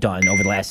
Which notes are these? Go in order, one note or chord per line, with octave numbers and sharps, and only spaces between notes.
C7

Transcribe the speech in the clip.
done over the last,